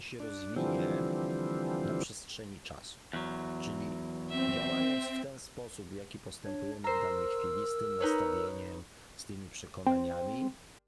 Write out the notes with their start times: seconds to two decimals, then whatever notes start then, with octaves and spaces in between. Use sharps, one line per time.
0.20 D4
0.56 D3 E3 F3 G3 C4
3.13 E2 F#3
4.30 C4 E5
6.45 D4 C#5
6.84 A#4 C5 A#5 E6
8.01 D#4 B4 C#5
9.87 C4